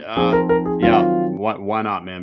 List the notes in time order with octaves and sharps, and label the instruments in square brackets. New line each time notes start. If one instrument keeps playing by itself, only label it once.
[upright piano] F3 C4 D#4 [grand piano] G#4
[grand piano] A#4
A#4
G#4
[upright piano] D#3 F#3 C4 [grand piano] F4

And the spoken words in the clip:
Uh yeah, why why not, man?